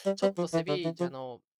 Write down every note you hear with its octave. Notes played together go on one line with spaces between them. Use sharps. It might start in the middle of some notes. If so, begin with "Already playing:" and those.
G3
G3
F3
E3
D3
E3
F3